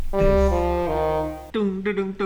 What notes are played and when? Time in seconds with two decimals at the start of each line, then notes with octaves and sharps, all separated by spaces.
0.13 G3
0.51 F3
0.87 D#3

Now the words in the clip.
des. Tung dung